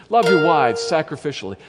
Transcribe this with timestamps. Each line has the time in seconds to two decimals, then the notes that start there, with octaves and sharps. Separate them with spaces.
0.23 A#4 F5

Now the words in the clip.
Love your wives sacrificially.